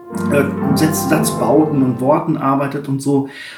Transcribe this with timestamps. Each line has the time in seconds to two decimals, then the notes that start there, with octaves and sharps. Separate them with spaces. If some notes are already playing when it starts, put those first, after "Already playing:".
Already playing: F4
0.10 G2 F3 A#3
0.57 A4
0.61 A1 G2 E3 A3 C4 G4
0.78 F4
0.95 G4
1.12 G1 F2 E3 G3 C4 F4 A4
1.37 A4 C5
1.64 C3 G3 C4